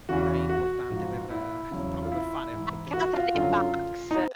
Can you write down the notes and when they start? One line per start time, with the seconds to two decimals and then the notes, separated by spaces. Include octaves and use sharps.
0.09 E2 C#3 E3 F#4
0.49 F#4
0.90 G#2 F3
1.30 E4
1.71 E2 C#3 F#3
2.02 F4
2.12 E4
2.53 G#2 E3
2.94 F#4
3.14 F4
3.35 F#2 D3 F#3 F4
4.11 D#4